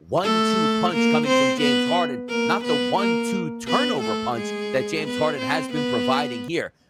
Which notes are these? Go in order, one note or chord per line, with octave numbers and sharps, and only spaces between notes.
A3 A4
A#3 A#4
C4 C5
B3 B4
A#3 A#4
B3 B4
A#3 A#4
B3 B4
A3 A4
G#3 G#4
B3 B4
C4 C5
B3 B4